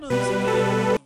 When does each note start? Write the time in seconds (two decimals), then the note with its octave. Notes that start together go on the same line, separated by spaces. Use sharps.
0.10 B2 G3 B4
0.47 A4